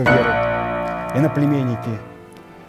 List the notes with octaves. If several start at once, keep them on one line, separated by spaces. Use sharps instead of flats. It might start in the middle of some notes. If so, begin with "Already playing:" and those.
A#1 F#6 C#7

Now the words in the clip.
веры, иноплеменники–